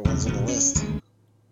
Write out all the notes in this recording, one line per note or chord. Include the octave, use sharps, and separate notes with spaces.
D#2 C3
D#1 B2 B3
C#4
D2 D#3 F#3 G#3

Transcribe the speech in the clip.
ones on the list.